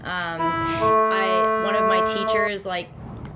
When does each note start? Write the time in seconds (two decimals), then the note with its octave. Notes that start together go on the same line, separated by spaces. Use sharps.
0.39 E4
0.80 A3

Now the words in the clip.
Um, I one of my teachers like